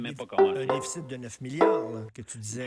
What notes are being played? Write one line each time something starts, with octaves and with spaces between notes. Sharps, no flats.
G4
C5
E4 A4 B4